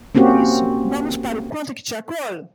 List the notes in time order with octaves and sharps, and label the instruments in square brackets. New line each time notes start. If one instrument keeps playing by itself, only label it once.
[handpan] A#3 C4 C#4 F#4 G4